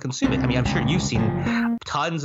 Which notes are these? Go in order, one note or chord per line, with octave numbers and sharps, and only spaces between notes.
C2 B2 D3 C4
G1 C#2 B2
F#1 F3
A#3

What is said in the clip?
consume it. I mean, I'm sure you've seen tons